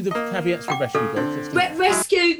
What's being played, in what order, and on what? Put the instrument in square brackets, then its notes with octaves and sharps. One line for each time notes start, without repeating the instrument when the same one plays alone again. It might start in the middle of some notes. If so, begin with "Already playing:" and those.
[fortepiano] A#3 D#5
[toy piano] F#5 G5 D6
[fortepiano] C#3 [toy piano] A4
[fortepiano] D3 C4
F#3 G#3 E4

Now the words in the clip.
the caveats for rescue dogs. Let's do Re- rescue.